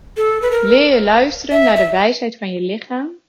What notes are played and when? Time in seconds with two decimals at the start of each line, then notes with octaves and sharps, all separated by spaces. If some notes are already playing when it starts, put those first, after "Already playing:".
0.17 A4
0.42 B4
0.51 A#4
1.52 E5
1.76 E5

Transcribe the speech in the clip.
Leer je luisteren naar de wijsheid van je lichaam,